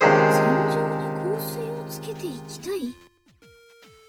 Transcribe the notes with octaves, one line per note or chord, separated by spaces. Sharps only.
C#2 C3 D#3 D4 G#4 C5